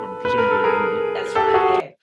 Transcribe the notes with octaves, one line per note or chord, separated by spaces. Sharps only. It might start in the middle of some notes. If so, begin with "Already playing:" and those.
Already playing: A4 B4
B4
A#4
A4
G#4 A#4
G4 A4
F#4 G#4